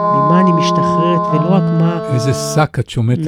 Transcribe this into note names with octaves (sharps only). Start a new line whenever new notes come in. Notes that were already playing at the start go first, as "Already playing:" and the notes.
Already playing: F3 G#3
F3
E3 A3
D3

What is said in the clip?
ממה אני משתחררת, ולא רק מה... איזה שק את שומטת.